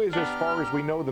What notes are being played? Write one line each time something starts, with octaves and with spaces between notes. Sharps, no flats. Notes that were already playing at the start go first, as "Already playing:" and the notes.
B3 D4 G4 A#5 F6